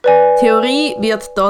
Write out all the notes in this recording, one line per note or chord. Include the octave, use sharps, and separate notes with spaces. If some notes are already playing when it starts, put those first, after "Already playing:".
B4 D5 G#5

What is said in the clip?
Theorie wird da